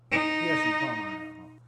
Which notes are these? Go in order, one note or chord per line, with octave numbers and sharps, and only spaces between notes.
D#4